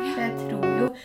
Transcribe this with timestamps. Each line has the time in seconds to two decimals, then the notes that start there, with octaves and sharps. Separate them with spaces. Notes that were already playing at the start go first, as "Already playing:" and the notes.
Already playing: F#4
0.21 C#3
0.63 F#4